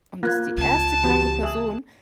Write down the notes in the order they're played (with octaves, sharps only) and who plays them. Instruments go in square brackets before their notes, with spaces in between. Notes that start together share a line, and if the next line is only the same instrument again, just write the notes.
[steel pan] A#3 [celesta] F4 F#6 G#6
[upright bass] C#2 C#3 [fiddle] A5
[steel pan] E3 B3 [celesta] F#4 G4
[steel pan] G#4 [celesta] E5 F#7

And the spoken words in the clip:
und dass die erste kranke Person,